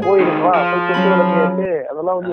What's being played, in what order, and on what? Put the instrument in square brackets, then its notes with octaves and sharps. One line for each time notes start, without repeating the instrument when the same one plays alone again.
[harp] G#4 G#5
[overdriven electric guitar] C#2 D#3
F3
[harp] F#3 C#4 B5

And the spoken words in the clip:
கோயிலுக்கு வா போய் குத்து விளக்கு ஏத்து அதெல்லாம் வந்து.